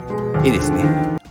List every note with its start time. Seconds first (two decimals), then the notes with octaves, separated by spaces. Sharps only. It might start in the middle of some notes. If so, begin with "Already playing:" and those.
Already playing: B2 F3
0.10 G#3
0.34 D#2 F3
0.50 F3
0.59 D3
0.66 F3
0.83 D#3 E3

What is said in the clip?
絵ですね。